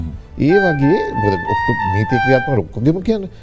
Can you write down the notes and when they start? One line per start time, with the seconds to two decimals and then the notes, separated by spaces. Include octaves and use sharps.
0.50 G5
0.83 A5
1.15 A5
1.47 A#5
1.79 A5
2.12 G5